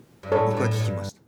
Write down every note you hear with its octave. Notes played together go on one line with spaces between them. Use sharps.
G2
A2 A4 C#5
G2
A2
A2
G2